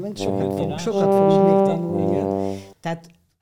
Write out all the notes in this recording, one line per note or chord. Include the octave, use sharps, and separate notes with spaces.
G2
G3
G2